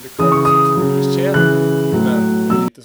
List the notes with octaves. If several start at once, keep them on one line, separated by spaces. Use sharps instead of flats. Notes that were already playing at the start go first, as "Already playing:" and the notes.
C#3 E3 D#6
C#6
D#6
C#3 F#3
C#3 E3 F#6
A2 F#3
B2 F#3 E6